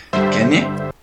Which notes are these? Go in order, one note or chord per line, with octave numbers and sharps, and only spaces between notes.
G2 D3 G3 C5 E5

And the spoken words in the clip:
Can you?